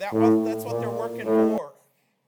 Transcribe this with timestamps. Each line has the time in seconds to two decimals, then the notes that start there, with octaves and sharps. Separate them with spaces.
0.13 A2
0.68 A#2
1.24 A2